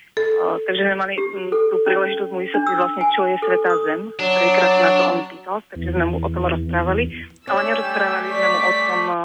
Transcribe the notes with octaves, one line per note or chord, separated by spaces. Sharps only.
A4
G4
A4
C#4
D4
E6
G#5
A4
D#6
F#3 D4
E2
A3 C#4 D4 E6
G3 A3 G5
D5 C#6 B6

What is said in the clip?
Takže sme mali tú príležitosť mu vysvetliť vlastne, čo je Svetá Zem. Prvýkrát sa na to on pýtal, takže sme mu o tom rozprávali, ale nerozprávali sme mu o tom